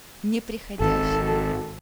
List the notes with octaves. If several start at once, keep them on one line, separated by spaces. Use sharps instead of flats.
G#1 A4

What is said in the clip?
Неприходящего.